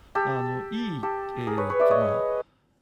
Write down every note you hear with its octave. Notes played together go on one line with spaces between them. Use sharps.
G4 A4
G4 A4
G#4 A#4
B4 C#5
B4 C#5
D5 E5
C#5 D#5